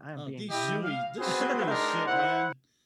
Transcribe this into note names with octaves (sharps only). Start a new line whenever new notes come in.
E4 G4 D#5
F5
B3 C4 F#4 G#4 B4 C5
G#3 D4 D#4 G4 A#4 C6
E4 C5 F#5